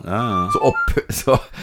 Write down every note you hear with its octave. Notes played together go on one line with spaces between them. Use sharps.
D6
D6
D6
A5
F6